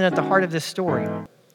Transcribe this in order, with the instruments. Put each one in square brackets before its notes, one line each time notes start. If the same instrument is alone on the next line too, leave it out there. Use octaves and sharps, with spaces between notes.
[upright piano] D#3 G#3 C#4 F#4
G#2 E3 B3 D#4 A4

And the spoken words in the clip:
at the heart of this story.